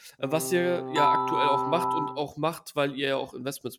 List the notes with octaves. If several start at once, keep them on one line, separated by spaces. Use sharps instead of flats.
C3
A5 B5 E6